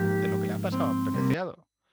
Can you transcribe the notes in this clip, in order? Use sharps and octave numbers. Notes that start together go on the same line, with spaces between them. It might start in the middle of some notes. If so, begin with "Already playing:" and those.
Already playing: G#2 F3 A#3 G4
C4
C3 G3 A#3